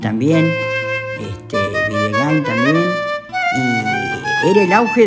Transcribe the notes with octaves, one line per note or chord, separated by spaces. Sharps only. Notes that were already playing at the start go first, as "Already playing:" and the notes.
C5
D5
D#5
D5
C#5
C5
B4
C5
C#5
D#5
D5
F#5
F5
F#5
F#5
G5
G#5
A#5
A5
A5
A5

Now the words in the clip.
también, este, Videgain también, y era el auge